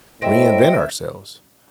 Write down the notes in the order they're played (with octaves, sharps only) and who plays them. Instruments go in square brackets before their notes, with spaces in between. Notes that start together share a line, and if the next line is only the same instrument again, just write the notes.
[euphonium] A2 [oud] C4 [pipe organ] D#5 G5 [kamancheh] E5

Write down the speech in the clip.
reinvent ourselves,